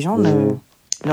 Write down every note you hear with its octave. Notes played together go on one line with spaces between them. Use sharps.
G#2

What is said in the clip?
gens ne, ne